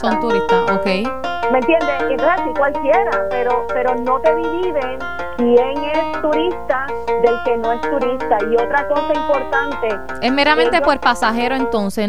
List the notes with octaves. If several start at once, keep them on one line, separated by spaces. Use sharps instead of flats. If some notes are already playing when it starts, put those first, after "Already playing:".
Already playing: C3
D#4
A#4
A#4
G3
C4
C4
F4
A#3
A#3
F4
D#3
F4
D#4
G3
D#4
A#3
G3
G4
A#3
G3
A#3
A#3
A#3
A#4
A#3
C3
F4
F3
F3
A#3
D#4
D#4
C3
A#3
F3
F3
A#3
A#3
F4
A#3
D#4
D#3
C4
D#3
D#3
G3
G3
D#4
D#4
G4
A#4
F3
C3
C3
C3
A#3
C3
F3
F3
C3
A#3
A#3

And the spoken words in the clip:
Son turistas, ok. ¿Me entiendes? Entonces así cualquiera, pero pero no te dividen quién es turista del que no es turista. Y otra cosa importante. Es meramente por pasajero entonces,